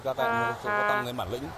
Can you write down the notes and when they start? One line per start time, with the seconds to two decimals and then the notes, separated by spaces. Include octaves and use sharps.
0.19 A#3
0.66 G#3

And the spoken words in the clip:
các em sẽ có tăng lên bản lĩnh.